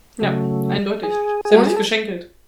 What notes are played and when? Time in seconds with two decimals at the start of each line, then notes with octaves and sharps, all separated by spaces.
0.20 C#3 F#3 A3
1.03 G#4
1.45 G#4
1.55 F#4
1.66 G#4
1.77 A4